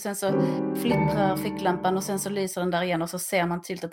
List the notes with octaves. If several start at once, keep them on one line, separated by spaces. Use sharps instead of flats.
D#3 G3 C4 C#4 F#4 G4
D2 D#3 G3 D5 A5 C#7